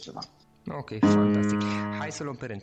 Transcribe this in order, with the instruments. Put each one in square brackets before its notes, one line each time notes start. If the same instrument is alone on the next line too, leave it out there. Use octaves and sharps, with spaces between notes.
[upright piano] G#2